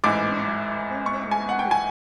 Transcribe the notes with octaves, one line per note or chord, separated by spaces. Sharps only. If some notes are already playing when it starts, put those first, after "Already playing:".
A1 G#2 E3 D6
C#6
G#5
F#5
G5
G#5